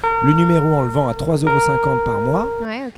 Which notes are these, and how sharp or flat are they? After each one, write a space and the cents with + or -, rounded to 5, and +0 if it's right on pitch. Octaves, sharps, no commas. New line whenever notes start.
A#4 -35
A#4 -5